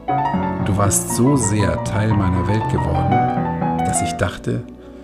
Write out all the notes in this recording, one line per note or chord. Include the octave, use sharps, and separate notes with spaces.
C#3 F#5
A5
A#5
F#2
A5
A#1
F3
A#2 A#5
B5
A#1
A#5
A#2 B5
A#5
A#1
A5
A#1 A#5
B5
F3 B5
A5
F1 A5
A#5
F1
G5
B2 F#5
G5
E2
A5
E2 G#5
F#5
E2
F5